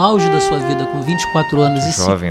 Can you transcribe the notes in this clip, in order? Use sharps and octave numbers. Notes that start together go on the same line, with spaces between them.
G4
F4
A#5
F5